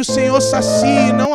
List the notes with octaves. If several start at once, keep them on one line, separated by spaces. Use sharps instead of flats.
A2 C5
A2
A3 D5
D#5
A2
F5
A3 D5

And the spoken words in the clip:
o Senhor sacie não